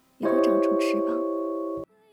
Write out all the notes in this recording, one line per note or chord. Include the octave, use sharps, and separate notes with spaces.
E4 G4 C5 C#5 D#5 C#6